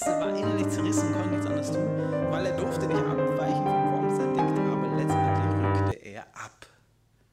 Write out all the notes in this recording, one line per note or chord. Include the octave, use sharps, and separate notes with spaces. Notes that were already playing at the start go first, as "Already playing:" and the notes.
F5
D4 D#5
G3
G#2
D4
G#2
D4
D4
D4
C4 D5
D#3
C5
D#3
B4
C4
D5
F2 C5
C4
C5
F2
B4
D#3
B4
D3 G#4
C4
C5
C4
G5
D3
G3 G5
D3
G3
C4
D#3 G#5
G3
G3
D#3
G2 G5
G2
D#3
G2